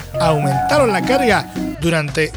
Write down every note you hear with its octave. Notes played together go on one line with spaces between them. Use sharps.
C3 D#5
F5
F#3 C#4 F#5
G#5
F#5
G#5
C3 A#5
A#5
G#5
F#3 C4 D#4
F#5
G#2
F#3 C4 D#4